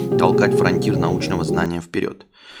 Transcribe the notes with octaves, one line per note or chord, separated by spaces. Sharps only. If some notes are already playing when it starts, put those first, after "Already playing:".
Already playing: C2 F3 G#3 G#4
A#2 G4
G#4
G#3
G#4
C2
G#4
D#2
D#2
G3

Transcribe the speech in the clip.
толкать фронтир научного знания вперед.